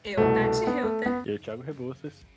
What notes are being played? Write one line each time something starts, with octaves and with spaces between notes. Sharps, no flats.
C2 B2 A3
A3
B3
A3
B3